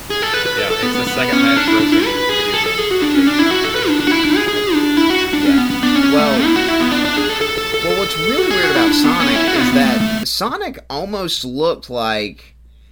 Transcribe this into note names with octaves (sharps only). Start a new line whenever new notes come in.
G#4
A4
B4
B4
A4
A4
B3
B3
B3
C#4
D4
E4
D4
E4
B4
G#4
A4
A4
G#4
F#4
D4
C#4
D4
E4
F#4
A4
B4
D4
D4
F#4
E4
D4
G#4
G#4
D4
E4
F#4
D4
C#4
B3
B3
D4
C#4
A3
E4
F#4
E4
B3
D4
D4
G#4
A4
A4
A4
A4
A4
F#4
G#4
F#4
E4
D4
B3
C#4
E4
F#4
B3
B3
A3
A3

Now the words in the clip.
Yeah. Yeah, it's the second highest grossing video game based movie ever. Yeah. Well, Craft. Well, what's really weird about Sonic is that Sonic almost looked like